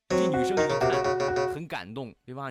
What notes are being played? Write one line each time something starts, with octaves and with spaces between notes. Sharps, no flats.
F#3 C4
F#4
D#3 A#4
C#3
C3 F#4
C#3
C#3 F#4
C#3
F#4
C#3